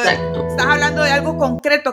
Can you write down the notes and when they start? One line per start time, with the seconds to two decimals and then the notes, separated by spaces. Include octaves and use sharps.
0.07 E2 C#3 E3 B4
0.35 A4
0.59 F#4
0.64 G#4
0.91 E4